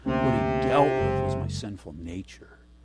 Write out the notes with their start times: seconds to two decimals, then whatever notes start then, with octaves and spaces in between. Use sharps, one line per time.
0.06 D2 C3 A#3 C#4
1.01 F#1 G#3